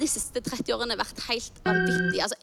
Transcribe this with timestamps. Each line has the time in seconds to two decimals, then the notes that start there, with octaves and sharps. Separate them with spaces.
1.66 F3 F#4 G6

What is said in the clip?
de siste 30 årene vært helt vanvittig. Altså,